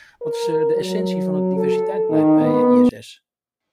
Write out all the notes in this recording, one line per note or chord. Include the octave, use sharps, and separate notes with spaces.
A#4
F#3
A4
D#3
B3